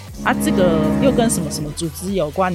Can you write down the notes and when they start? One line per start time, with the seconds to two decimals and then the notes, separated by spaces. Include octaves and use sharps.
0.18 C#2 D#3